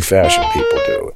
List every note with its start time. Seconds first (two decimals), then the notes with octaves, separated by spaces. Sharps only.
0.24 F4
0.42 A4
0.59 A#4
0.76 C#5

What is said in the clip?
fashion people do.